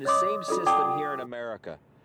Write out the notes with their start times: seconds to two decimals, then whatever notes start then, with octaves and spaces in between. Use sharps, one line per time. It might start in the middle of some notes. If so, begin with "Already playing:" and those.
0.05 C#5 D#5 C6 D6 D#6
0.48 F4 A4 D5
0.66 D5 F#5 G5 A5 D6 D#6
0.81 D#6